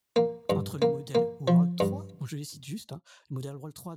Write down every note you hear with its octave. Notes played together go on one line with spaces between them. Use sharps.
A#3
G2
A#3
A#3
F3
G2